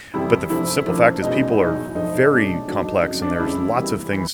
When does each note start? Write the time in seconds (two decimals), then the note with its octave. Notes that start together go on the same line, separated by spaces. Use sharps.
0.14 F2 C3 E3 G3 E4
0.50 C3 F3 A3 D4 E4
0.87 C#3 F3 A#3 D4
1.22 E2 B2 G#3 C#4 D#4
1.52 E4
1.59 E2 B2 F#3 D#4
1.95 A2 F3 A3 D4 D#4
2.31 B2 G#3 C#4 D4
2.68 G2 D#3 F#3 A3 D4
2.85 D#4
3.03 F2 C#3 F#3 D#4
3.22 D4
3.31 D#4
3.39 F2 C#3 E3 G#3 C#4 E4
3.76 C3 E3 G3 A#3
4.12 E3